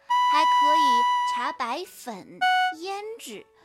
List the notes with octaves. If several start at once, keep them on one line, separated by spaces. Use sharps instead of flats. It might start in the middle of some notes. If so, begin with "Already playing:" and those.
B5
F#5